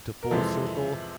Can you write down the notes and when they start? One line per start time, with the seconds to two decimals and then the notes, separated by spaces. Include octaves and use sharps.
0.23 A#4
0.31 F2 C3 E3 G#3 A4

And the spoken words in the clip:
to Full Circle,